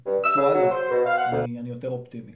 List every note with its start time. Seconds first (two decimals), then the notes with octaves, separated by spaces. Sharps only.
0.06 G2
0.24 E6
0.37 C#3
0.54 F#3
0.71 C5
0.91 B2
1.06 F5
1.18 F#5
1.32 D2